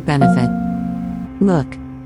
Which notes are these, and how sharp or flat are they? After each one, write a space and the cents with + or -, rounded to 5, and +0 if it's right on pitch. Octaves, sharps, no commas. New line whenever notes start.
F3 +45 A#3 +0 F5 +0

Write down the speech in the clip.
benefit. Look.